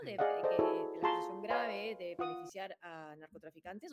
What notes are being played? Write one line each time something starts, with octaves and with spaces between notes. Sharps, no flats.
G#4 D5 D#5 F5 F#5
A4 C5 D5 D#5
E4 F#4 G#4 A4 C#5
F4 G#4 A5 A#5 C6 C#6
B4 C#5 D#5 F5 G#5 C6
F4 F#5 D#6